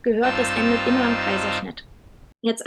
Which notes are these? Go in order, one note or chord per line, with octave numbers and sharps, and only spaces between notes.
G2 C4 D#4 F4 A5 E6